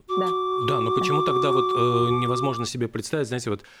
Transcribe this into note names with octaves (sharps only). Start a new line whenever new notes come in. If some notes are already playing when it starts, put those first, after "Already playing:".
F#4 D6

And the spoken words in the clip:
Да. Да, но почему да. тогда вот э, невозможно себе представить, знаете, вот